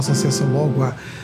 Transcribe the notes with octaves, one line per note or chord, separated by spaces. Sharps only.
A2 D3 G3 F4 G4 C5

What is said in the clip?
associação logo a